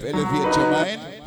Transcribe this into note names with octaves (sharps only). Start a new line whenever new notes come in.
F#3
D#4 B4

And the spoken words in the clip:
elevate your mind.